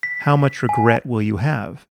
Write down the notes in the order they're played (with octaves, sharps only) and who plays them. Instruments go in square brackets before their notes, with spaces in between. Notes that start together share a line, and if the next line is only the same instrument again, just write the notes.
[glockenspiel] B6
G#5